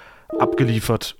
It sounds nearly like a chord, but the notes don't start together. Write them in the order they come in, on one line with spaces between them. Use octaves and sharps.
D#5 E4 A4 G4 F4